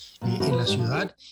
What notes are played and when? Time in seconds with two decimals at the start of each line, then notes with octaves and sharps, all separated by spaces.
0.21 A#2 F#3
0.40 F3 A#3 C4 C#4 E4 F#4
0.51 F3 F4 B4
0.66 G#2 G4 D5
0.78 D3 F3
0.91 D#4 G4 A4